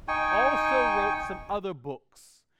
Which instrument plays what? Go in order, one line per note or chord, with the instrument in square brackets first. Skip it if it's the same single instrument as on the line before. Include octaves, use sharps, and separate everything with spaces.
[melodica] D#4 G5 G#5 C#6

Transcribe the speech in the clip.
also wrote some other books.